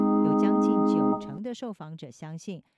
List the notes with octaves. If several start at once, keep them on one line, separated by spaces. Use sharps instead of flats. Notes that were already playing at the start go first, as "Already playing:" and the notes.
Already playing: G#3 C4 D#4 G#4